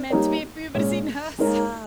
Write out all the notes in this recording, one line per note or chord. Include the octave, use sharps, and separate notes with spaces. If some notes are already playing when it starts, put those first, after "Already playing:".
G3 A#3 D#4 A#4 C#5
A#2 G#3 C#4
G#3 D#4 A#4 C#5